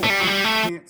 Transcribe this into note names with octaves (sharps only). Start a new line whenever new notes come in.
A3
G3
F#3
G3
A3